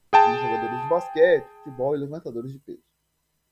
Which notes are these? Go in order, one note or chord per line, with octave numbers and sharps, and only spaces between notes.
G#4 G5 A5